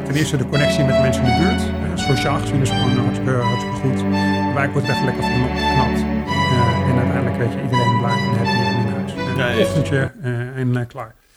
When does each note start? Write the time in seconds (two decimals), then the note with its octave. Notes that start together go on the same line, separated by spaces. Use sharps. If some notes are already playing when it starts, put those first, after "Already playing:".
Already playing: E2 C#3 G3
0.53 E2 C#3 F#3 A3 E5
0.89 E5
1.25 F#5
1.97 A1 G2 D3 G3 F#5
2.69 G5
3.40 G2 D3 G3 B5
4.13 A5
4.84 D2 D3 F#3 A3 A5
5.21 A5
5.56 A5
6.28 F#2 C#3 E3 G3 B5
7.72 F#2 C#3 G3 B5
8.09 B5
8.44 A5
9.16 G1 F#2 E3 B4
9.52 C#5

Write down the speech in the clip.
Ten eerste de connectie met de mensen in de buurt. Ja. Sociaal gezien is gewoon hartstikke, hartstikke goed. De wijk wordt er even lekker van opgeknapt. Uh, en uiteindelijk weet je iedereen blij en happy en weer naar huis. Uh, ja, een ochtendje uh, en klaar.